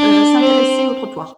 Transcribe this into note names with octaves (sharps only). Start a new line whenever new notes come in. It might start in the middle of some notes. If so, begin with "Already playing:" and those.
Already playing: D4
C4